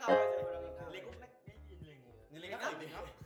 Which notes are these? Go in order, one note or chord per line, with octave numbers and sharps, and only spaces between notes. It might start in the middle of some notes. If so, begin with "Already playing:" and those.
G#4 C5 D5 D#5 F5